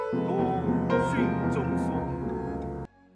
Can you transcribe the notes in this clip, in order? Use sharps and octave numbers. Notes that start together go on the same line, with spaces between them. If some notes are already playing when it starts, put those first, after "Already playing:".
Already playing: A4 B4
C3 F3 G#3
E2
C3 F3 G#3
E2 A#4 C5
C3 F3 G#3
E2
C3 F3 G#3
C#2
C#3 F#3 A3
C#2